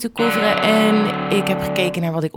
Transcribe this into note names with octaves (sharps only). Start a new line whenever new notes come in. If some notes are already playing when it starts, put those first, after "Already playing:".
D3 F#3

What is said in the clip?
te coveren. En ik heb gekeken naar wat ik